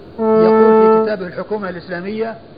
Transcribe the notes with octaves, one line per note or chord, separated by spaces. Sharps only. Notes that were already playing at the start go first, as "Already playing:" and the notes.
A3 A4